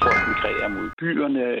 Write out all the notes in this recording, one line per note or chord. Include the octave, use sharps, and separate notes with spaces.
D#6 F#6 G#6 C7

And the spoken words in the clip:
folk migrerer mod byerne.